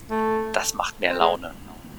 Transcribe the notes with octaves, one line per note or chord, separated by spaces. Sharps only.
A3
C4
G#3